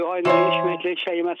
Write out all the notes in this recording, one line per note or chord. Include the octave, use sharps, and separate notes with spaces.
E3 C5 C#5